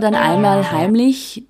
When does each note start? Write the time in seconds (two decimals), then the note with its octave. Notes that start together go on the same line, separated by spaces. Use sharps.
0.12 A#3 D5 A5
0.33 C#3
0.71 B2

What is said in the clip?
dann einmal heimlich